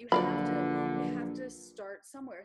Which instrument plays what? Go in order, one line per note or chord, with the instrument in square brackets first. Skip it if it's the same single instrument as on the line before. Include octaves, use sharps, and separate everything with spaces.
[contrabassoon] A#1 [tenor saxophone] D3 [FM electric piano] F#3 F4 B4 [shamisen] D5 F5 B5